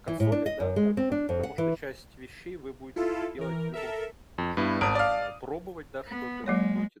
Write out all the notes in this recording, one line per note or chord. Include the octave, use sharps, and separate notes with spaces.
E3
A2
D4
D#5
F#2
G#3
C4
D4
F2
F#5
E3
E4 F4 A4
E3 A#4
A4 A#4 E5
F2
G2 B3 E4
G#1 A5 D#6 D7
D5 F5
B3
F#3 G#3 A#3 C#5